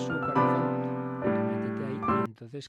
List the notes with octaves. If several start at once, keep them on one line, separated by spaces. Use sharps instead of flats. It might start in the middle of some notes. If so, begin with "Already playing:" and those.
Already playing: C3 F3 B3 D4
F6
E6
C3 F3 B3 D4 B5 D6
A2 G3 D4
D6
A2 G3 C6 E6